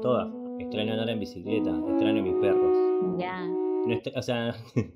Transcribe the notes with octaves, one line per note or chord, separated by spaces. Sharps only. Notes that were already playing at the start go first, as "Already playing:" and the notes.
Already playing: A3
B3
B2 F#3 A3
G#2 F#3 A3 B3 D#4
C#4 E4
E2 C#3 G#3 D#4 F#4
F#2 E3 A3
D#4 F#4